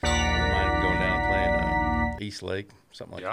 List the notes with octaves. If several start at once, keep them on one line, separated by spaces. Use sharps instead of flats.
A#1 D#2 D5 F#5 A#5 B6